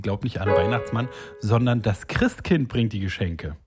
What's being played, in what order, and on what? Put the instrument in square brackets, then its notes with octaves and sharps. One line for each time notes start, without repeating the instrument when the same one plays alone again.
[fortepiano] G#4 B4 C#5